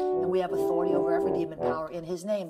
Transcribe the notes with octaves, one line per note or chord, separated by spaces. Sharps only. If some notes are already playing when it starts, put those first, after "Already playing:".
Already playing: D4 F#4
G2 E3
E2 D3 E4 G4
G2 D3
F#2 D3
E2 B2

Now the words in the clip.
and we have authority over every demon power in His name.